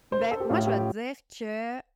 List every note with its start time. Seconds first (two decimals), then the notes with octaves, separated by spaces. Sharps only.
0.12 C5
0.21 A#4
0.31 A4
0.40 G4
0.49 A2 A3 F4
0.61 F4
0.67 G4